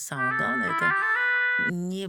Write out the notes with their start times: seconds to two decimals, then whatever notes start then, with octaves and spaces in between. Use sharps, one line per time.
0.17 G4
0.31 A4
0.68 E4
0.80 F4
0.91 G4
1.02 A4
1.15 B4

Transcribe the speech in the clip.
самое главное– это не